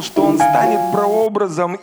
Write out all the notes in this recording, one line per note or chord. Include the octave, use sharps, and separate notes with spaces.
D3 D#3 E4
F5 G#5
F#3 F4 F#4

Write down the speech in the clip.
что он станет прообразом